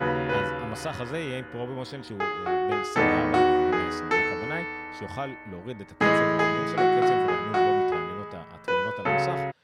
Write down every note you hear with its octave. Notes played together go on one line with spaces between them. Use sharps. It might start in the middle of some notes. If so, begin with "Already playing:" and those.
Already playing: D#2 C#3 F#3 B4
B4
G#4
F#4
G#4
E2 D#3 G#3 B3 A4
F#4
G#4
A4
A2 E3 G#3 G#4
G#4
F#4
F#4
G#4
F#4
G#4
B4
C#2 C#3 F#3 A4